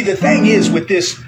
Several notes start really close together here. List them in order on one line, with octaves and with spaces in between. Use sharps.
F3 D4 A3 B3